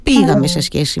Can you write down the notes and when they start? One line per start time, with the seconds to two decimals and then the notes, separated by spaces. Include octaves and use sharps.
0.16 C#4
0.21 C4
0.27 G4
0.33 G#3
0.39 F3